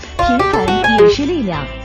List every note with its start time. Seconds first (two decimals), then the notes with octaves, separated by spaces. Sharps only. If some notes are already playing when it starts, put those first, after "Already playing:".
0.19 F4
0.39 G4
0.53 A4
0.68 F#4
0.84 G#5
0.98 G#3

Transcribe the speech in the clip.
平凡也是力量，